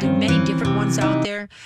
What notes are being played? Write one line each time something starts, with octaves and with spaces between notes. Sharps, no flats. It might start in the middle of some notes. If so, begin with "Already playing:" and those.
Already playing: G2 D#3 C4 C#4
E3
C3
E3 D#4